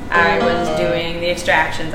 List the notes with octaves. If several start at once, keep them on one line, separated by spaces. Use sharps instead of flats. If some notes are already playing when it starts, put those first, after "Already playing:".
G2
A#3
D#3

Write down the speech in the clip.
I was doing the extractions.